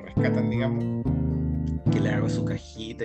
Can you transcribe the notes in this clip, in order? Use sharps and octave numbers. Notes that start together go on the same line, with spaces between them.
A2 D3 A3 B3
A#2
D#2 C3
A2 D3 E3 B3